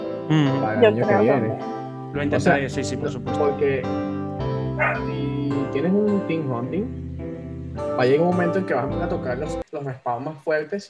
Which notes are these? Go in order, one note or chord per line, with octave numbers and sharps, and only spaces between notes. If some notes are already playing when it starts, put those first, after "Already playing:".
Already playing: A2 E3 G3 C4 E4
A2 E3 G3 C4 E4
C3 A3 E4 G4
C3 A3 E4 G4
G1 G2 D3 G3
G1 G2 D3 G3
G2 D3 G3 C4 G4
G2 D3 G3 C4 G4
C2 C3 A3 E4
C2 C3 A3 E4
A2 G3 D4 C5
A2 G3 D4 C5
E2 C3 E3
E2 C3 E3
A2 G3 D4 A4 D5
A2 G3 D4 A4 D5
A1 G2 E3 C4
E3 C4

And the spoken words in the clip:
Mm, para el Yo año que viene. también. lo intentaré, O sea, sí, sí, por No, supuesto. Porque si tienes un team hunting, va a llegar un momento en que vas a tocar los, los respawns más fuertes